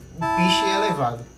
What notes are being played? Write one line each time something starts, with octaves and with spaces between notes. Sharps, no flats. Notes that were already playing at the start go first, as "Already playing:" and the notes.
E4 A5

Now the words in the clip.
o piche é elevado.